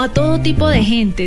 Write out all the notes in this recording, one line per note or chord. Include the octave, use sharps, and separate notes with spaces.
C3
F2
A#1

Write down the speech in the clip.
a todo tipo de gente